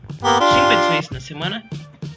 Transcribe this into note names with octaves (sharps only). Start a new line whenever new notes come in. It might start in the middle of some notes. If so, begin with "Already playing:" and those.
A#3 B3 G4
D4 F4 G4